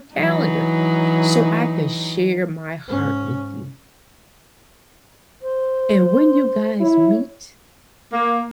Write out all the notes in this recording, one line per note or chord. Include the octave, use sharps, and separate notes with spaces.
E3 F#3 D#4
G#2 C#4
C5
E4 C#5
A#3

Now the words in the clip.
calendar so I can share my heart with you. And when you guys meet,